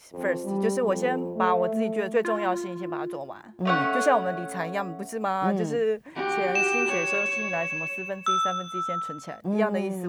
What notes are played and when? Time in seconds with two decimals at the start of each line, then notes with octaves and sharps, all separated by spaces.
0.12 F2
0.45 G3
0.84 F2
1.35 A3
1.75 A3
2.25 F4
3.65 A3 C#4 F#5
6.16 F#4 G4
6.55 E7
6.88 C#5
8.26 E6